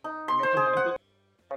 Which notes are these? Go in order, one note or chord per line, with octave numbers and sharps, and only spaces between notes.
D#4
C6
C5
G#4
F#5